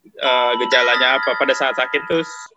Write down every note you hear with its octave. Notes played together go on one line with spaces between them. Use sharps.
A5 B5 E6 F#7
F6 F#6 G#6 A#6 B6
D#6 F6 A6
G#6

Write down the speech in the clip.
uh, gejalanya apa pada saat sakit terus